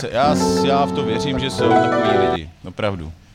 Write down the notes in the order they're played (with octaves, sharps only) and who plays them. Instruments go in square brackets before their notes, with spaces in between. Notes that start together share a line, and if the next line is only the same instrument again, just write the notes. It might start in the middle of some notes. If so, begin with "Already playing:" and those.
[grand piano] F#2 F#3 C4
[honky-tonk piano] A4
A4
[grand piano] B2 A3 E4 [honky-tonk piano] B4
[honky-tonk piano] F#5
E5
D5
G4
F#4